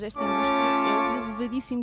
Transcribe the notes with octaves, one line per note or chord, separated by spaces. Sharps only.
A3 C#4 F4 C#5 A5 D6